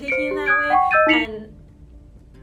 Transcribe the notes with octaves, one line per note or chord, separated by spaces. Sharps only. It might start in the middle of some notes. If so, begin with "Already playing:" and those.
C5 C#7 D7
G4
D#6 F#6 G#6 D7
F#5 G5 C#6
D#5 E6 G6 A6 D#7
D#4 E4 B6 C#7 F7 F#7